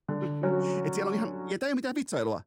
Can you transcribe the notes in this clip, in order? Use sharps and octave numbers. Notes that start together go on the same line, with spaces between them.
D3
F#3 C#4 F#4